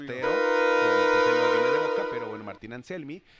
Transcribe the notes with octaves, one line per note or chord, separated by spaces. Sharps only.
D#4 F4 A#4 B4